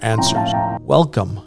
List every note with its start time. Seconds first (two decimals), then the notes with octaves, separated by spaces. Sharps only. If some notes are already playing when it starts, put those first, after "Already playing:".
0.12 C6
0.18 A2 F3 C4 G5 A#5
0.36 F5 A5
0.53 G5 A#5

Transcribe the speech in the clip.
answers. Welcome,